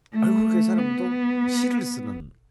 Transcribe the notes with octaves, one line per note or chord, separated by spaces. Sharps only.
A3
B3